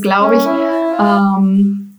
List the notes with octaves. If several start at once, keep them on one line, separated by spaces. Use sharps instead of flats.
C#4
E4
E4
F4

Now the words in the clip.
glaube ich, ähm,